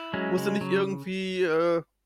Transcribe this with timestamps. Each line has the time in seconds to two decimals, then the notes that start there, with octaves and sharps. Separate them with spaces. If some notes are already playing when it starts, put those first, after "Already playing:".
Already playing: E4
0.13 F#3 G#3 C#4
0.37 C#3 G#3
0.61 C#3 F#3